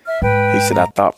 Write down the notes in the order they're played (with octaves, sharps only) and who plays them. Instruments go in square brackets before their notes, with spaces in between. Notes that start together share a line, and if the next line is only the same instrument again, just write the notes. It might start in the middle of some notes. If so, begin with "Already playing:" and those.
[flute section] E5 F6
[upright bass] G#2 [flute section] B4 G5
[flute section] A#5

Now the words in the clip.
He said I thought